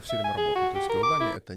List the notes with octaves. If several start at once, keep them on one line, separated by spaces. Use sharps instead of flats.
E5
G#5
G#4
F#4
G4
A#4
D6
E4